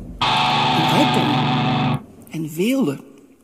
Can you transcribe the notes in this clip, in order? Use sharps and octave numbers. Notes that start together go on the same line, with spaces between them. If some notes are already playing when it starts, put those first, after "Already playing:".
D2 B2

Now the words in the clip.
en rijkdom en weelde.